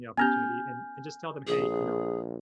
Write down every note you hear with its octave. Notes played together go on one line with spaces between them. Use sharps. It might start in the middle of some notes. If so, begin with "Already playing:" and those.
B3 C#4 G4 G#5 F6 G6
A#1 G#4